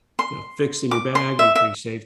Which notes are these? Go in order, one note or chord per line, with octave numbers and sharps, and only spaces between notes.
C6
D6
C6
E5
E5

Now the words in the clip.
you know, fixed in your bag, you're pretty safe.